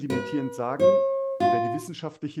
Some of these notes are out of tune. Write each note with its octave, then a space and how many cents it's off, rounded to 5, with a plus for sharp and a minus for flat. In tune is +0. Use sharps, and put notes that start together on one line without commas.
B4 -35
C#5 -40
F4 +5